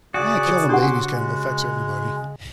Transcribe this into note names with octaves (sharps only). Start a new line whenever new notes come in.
C#3 F#4 G#4 D5 D6
D4 G4 F#5 C6 D6
G#3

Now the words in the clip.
Yeah, killing babies kind of affects everybody.